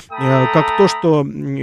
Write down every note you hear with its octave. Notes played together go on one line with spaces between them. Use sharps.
A3 A4 G5 A#5 B5 D#6